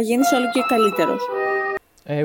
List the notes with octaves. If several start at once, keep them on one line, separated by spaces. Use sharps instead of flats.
F5
E6
B4
G4 D#5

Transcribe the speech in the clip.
γίνεις όλο και καλύτερος. Ε,